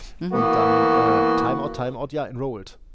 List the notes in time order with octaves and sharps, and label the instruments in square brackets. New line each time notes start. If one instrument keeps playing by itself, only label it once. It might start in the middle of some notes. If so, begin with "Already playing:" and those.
[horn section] E3 A#3 B3 F#4